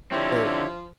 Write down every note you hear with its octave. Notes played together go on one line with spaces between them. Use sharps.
D3 F3 C4 E4 G4 C#5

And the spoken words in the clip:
เออ